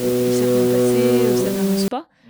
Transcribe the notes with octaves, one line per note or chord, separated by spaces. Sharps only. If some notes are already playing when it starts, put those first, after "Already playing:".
Already playing: B2
G3